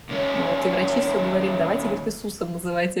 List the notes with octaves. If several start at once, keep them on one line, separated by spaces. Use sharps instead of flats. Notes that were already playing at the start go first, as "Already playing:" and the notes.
D#2 C#4